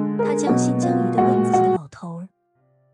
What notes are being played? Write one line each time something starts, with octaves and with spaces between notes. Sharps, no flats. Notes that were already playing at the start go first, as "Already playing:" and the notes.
Already playing: D3 G#3
A#4
G#4
B2 F#3 F#4
F4
A#2 G#3 F#4
F#4